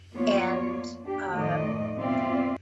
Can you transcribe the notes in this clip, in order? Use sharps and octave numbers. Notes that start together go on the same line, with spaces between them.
F3 A#3 B3 F4 C#5 D5
D4 G4
A2 D#3 F3 A3 D5 D#5
B2 B3 C4 F4 D5 E5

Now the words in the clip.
And um,